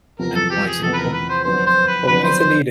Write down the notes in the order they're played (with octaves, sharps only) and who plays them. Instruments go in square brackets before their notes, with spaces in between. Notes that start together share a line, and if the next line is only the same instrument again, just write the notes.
[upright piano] E2 C3 F3 [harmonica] A#4
[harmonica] A4
G4
G#4
[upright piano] E2 C3 F3 [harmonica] A4
[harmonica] B4
A#4
B4
C5
[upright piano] F2 D3 F#3 B3 D4 [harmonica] C5
[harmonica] C5
B4
[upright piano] F2 D3 F#3 B3 D4 [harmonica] B4
[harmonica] C5
C5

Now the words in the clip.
And why is it important? Well as a leader